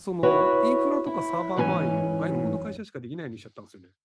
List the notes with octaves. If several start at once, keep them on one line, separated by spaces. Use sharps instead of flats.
E4 F#4 B4 C#5
E4
G#2 E3 C#4 A4 G#5